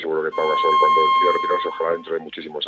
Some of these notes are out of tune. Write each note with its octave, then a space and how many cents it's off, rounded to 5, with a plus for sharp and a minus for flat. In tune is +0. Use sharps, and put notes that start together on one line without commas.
C6 +30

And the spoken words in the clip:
seguro que Pau Gasol cuando decida retirarse, ojalá dentro de muchísimos